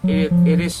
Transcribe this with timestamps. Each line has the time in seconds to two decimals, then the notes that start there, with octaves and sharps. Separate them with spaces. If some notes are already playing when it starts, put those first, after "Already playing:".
0.04 F#3
0.31 F3